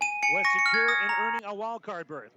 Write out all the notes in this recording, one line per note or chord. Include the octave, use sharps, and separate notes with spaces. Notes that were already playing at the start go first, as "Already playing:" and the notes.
G#5 D#7
G#5 C#7
C#6 A#6
C#7
F6
G#6
D#6 A#6
A#5 F7